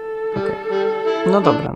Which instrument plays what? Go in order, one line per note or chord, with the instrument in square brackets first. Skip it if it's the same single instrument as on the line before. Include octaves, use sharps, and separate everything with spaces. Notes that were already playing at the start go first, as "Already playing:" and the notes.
Already playing: [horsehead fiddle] A4
[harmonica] G3
G3
E4
D4